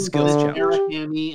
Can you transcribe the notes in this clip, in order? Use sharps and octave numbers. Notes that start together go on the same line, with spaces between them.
D3
G4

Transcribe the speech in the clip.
skills challenge. hammy,